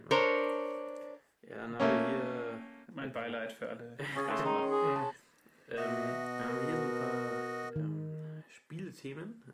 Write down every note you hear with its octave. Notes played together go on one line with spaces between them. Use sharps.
D4 A#4 C5 C#5
A3 A#3 C#4
C#3 C#4 G#4
A3 F#5 C6
D#3 D#4
C#4 C6
G#4
A5
B2 F#4 D#5 E5
A#4
D#3